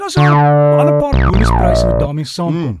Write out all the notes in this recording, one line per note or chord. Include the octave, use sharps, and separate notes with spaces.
D3
C2
A#1